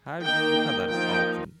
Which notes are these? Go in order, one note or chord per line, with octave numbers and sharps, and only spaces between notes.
D#3 A#3 D#4 G5
F3 A#3 D#4 G5